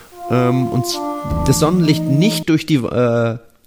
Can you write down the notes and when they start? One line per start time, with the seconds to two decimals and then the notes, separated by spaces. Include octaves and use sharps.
0.14 F4
0.94 D4
1.30 E3 A3
1.84 D#4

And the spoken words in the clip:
ähm, und das Sonnenlicht nicht durch die äh,